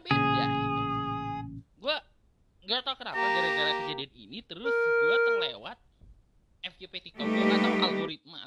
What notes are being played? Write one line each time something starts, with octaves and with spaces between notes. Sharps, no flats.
A1 A#2 C#3 G#4
A#3 G4 A#5
A#4
G3 A3 A#3 D#4 G4 B4